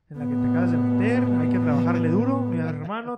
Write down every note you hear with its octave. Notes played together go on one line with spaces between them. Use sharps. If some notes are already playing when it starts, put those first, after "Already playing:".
A2 B3